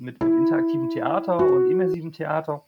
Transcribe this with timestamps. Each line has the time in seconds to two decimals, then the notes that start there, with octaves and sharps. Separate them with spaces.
0.21 E4
1.39 F#4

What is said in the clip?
mit, mit interaktivem Theater und immersivem Theater,